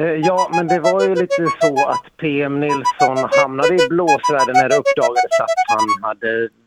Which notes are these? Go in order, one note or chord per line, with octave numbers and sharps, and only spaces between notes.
G#5
B5
G#5
F#5
E5
B4
B4
C#5
C#6
E5
G#5
B5
B5
B5
F#5
E5
C#5
B4
B4
G#5
B5
B5
F#5
E5
C#5
E5
F#5
E5
E5
F#5
G#5
B5
C#6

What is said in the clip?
ja, men det var ju lite så att PM Nilsson hamnade i blåsväder när det uppdagades att han hade